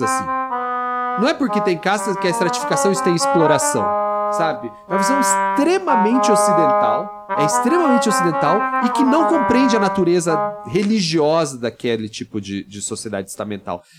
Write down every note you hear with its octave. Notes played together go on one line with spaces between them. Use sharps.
C4
C4
B3
G#3
G3
G3
A#3
B3
D4
C#4
C4
C#4
D4
D#4
D4
G#3
G3
F#3
G#3
G3
G#3
B3
C4
C#4
C4
C#4
C4
C4
C4
B3
A#3
A3
G#3
G3
G#3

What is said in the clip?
assim. Não é porque tem castas que a estratificação isso tem exploração, sabe? É uma visão extremamente ocidental, é extremamente ocidental e que não compreende a natureza religiosa daquele tipo de, de sociedade estamental,